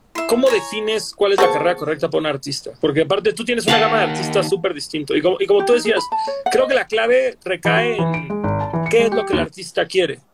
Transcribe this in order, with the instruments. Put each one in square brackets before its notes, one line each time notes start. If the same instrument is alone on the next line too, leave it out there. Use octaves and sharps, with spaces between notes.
[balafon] E4 [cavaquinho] E5 C6
[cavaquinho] C#5 G#5 A#5
[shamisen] A#3 B3 F#4 [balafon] G#4 C5 [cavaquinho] A5 A#5 C#6
[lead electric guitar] D#2 D#3 [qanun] F5 F#5 A5
[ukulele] G4
D#4
G#4
B5
A5
C#5
F#5
D#5
[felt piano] E3
F#4
E3
D7
G#3
G#1
A5
E3
C#7
G#3
G4
D#2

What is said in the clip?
¿cómo defines cuál es la carrera correcta para un artista? Porque aparte tú tienes una gama de artistas súper distinto. Y como, y como tú decías, creo que la clave recae en qué es lo que el artista quiere.